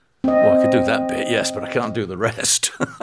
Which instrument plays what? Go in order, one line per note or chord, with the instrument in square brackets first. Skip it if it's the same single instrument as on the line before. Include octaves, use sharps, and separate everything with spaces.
[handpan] C4 D#5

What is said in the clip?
Well, I could do that bit, yes, but I can't do the rest.